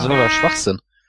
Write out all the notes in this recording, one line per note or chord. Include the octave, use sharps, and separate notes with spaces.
D#4